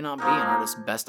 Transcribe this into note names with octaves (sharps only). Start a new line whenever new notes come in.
F3 A#3 D#4 A#4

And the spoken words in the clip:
not be an artist's best